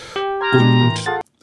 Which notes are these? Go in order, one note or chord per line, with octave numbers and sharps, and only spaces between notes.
G4 G5
G5 A#5 C6 F6 G#6
G#3 D4
A2 E3 A#4
F4 G#4 A4 F#5 A6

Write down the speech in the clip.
Und